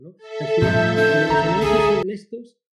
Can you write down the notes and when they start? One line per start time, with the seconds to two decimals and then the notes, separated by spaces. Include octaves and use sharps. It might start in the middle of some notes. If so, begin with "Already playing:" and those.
0.18 A4 E5
0.62 A2 C#3 F3 G3 D#4 F4 G6
0.97 C#4 D4 G6
1.29 A1 D3 A#5
1.62 C#2 G#4